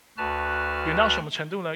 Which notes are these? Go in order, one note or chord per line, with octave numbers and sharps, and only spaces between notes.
D2 F#4 B4 A5 F6